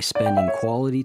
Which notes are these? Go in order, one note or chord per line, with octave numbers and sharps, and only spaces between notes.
D5
G5
E5
C#5